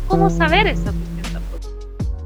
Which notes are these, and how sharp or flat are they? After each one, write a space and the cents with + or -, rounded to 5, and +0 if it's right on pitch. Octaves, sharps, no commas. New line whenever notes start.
E3 +30